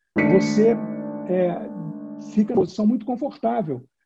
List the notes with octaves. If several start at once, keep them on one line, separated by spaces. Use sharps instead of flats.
G#1 A3 D4 B6 C#7